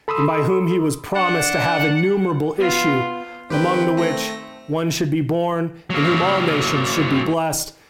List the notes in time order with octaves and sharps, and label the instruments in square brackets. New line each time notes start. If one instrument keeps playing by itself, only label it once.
[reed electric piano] A4 B5 C6 D#6 E6
[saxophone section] D4 F#5
[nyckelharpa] B3 F4
[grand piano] D#3 [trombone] C4 [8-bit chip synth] G4 B4 G5
[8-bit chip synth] A3 A#6
[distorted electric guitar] F#3 A#3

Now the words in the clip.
and by whom he was promised to have innumerable issue, among the which one should be born, in whom all nations should be blessed,